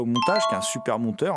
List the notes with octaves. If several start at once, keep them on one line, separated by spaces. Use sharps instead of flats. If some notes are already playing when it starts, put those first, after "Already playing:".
C6
A5
F6
E5
C#6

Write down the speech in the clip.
au montage, qui est un super monteur.